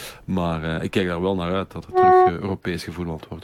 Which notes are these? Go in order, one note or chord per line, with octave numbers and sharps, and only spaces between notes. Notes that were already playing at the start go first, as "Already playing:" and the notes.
F#4